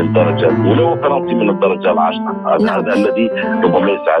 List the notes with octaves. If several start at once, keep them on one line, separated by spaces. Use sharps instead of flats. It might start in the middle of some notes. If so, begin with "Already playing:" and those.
Already playing: A2
D3
C3
A#2
A2
A2
A#2
C3
F3
F3
G3
G3
A3
A3
G3
G3
A#3
C4
G3
A3
A#3
C4
D4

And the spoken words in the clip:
الدرجة الأولى وفرنسي من الدرجة العاشرة. نعم. هذا الذي ربما يسعى,